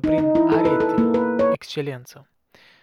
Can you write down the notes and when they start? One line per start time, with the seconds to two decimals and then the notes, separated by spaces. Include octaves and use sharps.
0.04 D#4
0.18 D#4
0.35 E4
0.52 A4
0.65 B4
0.80 A4
0.98 A#3
1.14 B4
1.39 C#5